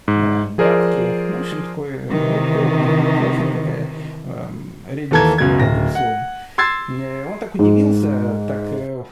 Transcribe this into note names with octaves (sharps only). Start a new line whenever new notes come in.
G#2
F3 G#4 A#4 C5 D5
C3 D#3 E3
D#2 E3 A4 A#5 G#6
C#2 F#2 B2 G#6
D1 A#6
F#5
C6 E6 G#6 A6 C7
G#2